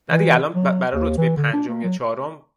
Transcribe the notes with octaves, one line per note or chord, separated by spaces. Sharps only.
E3
F#3
D#2
E3
D3
D4
A#3
F#3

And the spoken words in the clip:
نه دیگه الان برای رتبه پنجم یا چهارم